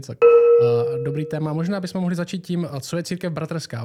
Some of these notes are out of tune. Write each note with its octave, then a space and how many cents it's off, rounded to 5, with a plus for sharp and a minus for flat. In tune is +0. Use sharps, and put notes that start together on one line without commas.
A#4 +20